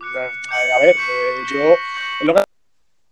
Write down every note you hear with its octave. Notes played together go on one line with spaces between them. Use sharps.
D6 F#6 C#7
D6 G6 C#7 F#7
C#6 G6 B6 E7
A#6 C#7 E7 G7
C#6 G6 A#6 C#7 F#7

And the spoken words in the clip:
Eh, a ver, eh, yo. Lo que